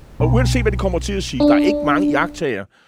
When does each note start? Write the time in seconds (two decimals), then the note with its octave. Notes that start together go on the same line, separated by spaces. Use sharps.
0.20 B1
1.40 D4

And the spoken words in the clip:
og uanset hvad de kommer til at sige, der er ikke mange jagttager,